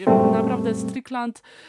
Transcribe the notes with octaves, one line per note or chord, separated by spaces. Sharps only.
F#2 A#2 G3 A3 C4